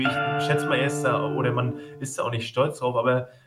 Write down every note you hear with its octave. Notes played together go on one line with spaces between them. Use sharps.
D3 D4 F5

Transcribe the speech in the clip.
Ich schätze mal, er ist da, oder man ist da auch nicht stolz drauf, aber